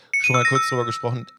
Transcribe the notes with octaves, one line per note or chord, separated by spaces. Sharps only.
C#7
D#7
E6
A#6
E6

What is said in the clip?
schon mal kurz drüber gesprochen,